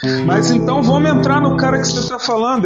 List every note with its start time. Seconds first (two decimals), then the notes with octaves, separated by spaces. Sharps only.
0.03 C3
0.31 E3
0.58 A3
0.86 E2
1.13 C3
1.41 E3
1.68 A3